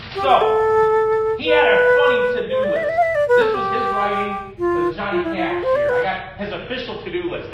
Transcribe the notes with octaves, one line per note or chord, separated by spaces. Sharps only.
G4
G4
A4
B4
C5
D5
E5
D5
E5
F5
E5
D5
B4
A4
G4
F4
F4
E4
E4
F4
C5
D5
B4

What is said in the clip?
So, he had a funny to-do list. This was his writing of Johnny Cash here. I got his official to-do list.